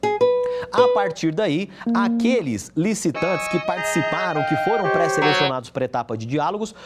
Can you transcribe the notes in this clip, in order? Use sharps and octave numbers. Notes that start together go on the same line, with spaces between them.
G#4
B4
B4
A#3
D#5 G#5 C#6 E6
G#4 A#5 G6
F5 G5
G4 C5 C#5
F#3